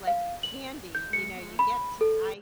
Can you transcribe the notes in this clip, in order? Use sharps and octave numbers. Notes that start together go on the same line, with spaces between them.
F5
F#7
G6
C#7
B5
A4